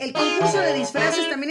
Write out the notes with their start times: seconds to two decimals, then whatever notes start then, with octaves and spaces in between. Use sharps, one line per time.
0.15 D#4 F4 G#4
0.40 E3
0.52 A#2 C#3
0.96 D#2 G#3 A3
1.12 E4